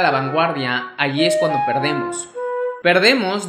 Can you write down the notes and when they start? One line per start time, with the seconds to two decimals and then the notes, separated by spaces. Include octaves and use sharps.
0.08 A4
0.24 F#4
1.17 D#5
1.48 G#5
1.78 F4
2.34 B4